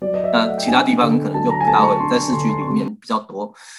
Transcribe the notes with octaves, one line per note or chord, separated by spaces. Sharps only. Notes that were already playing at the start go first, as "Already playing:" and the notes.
F#3 D5
D#5
E5
A3
F#5
G5
D4 G#5
D3
F#3 A5
A#5
G#5
A3 A5
C#6
D4 C6
D3 C6
C6
C#6
C3 C6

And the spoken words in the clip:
那其他地方可能就不大会，在市区里面比较多。